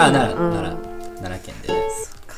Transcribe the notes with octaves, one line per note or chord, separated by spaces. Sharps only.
A3 F4
A4 C#5